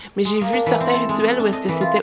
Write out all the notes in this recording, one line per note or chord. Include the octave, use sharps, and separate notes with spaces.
G#3
A#3
D4
E3
C4
A4
G#3
A3
D4
D#5
E3
F4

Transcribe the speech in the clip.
Mais j'ai vu certains rituels où est-ce que c'était